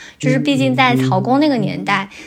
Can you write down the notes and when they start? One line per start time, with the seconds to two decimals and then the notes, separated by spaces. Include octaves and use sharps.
0.23 D3
0.57 C3
0.89 C3
1.57 D3